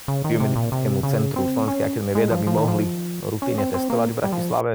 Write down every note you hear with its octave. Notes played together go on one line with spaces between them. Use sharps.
C#3
D#3
C3
A#2
C3
C#3
C4
C#4
G#3
F3
F3
D#3
F3
C#4
C4
C4
A#3
G3
F3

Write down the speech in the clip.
biomedickému centru Slovenskej akadémie vied, aby mohli rutine testovať v Bratislave.